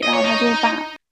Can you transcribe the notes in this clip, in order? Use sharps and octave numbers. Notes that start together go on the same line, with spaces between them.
D#5
C#5
D#4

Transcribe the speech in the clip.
然后他就把